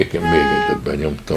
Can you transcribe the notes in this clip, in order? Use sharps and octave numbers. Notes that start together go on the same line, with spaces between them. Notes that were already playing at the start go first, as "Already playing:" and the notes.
G#4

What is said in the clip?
Igen, még egyet benyomtam,